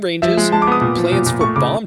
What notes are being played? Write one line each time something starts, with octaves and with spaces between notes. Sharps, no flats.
F3 E5
G#3
G#3 A5
D6
B3 D#6
A#2
F3
A#2
A#2
A3 C#6
C#3 D6